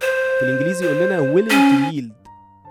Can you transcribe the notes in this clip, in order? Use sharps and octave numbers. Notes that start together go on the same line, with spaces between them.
C5
C5
C#4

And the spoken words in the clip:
في الإنجليزي يقول لنا willing to yield.